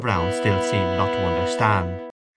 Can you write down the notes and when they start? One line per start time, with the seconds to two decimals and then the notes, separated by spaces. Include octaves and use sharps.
0.13 B3 E4